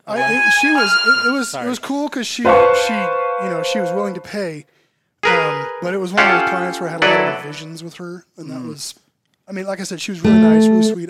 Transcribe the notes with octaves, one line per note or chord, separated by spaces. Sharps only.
G#5
F6
B4 C5 F5 A5 C#6
G#4 A#4 B4
C#4 F4 G4 A4 F5 F#5
F#3 E4 A4 B4 D5
A3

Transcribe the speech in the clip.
I, it, she was it, it was Sorry. it was cool because she she you know she was willing to pay, um, but it was one of those clients where I had a lot of revisions with her, and that was, I mean, like I said, she was really nice, really sweet.